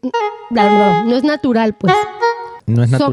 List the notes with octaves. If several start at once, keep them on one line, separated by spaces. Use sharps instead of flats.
A#4
G#4
G#4
F#4
G#4
A#4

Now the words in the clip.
bla, no es natural, pues, No es natural.